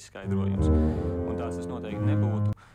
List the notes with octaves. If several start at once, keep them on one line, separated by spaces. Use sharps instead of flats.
G2
D#2
F2
G#2